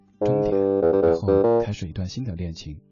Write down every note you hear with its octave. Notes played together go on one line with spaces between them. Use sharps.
G#2
G2
E2
G2
E2
G2
A#2